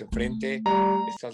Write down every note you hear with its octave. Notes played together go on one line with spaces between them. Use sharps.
A3
G3 A#5